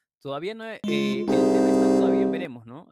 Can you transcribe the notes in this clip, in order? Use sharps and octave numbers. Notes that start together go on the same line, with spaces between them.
G#3 F4
C2 D#4 G#4 C5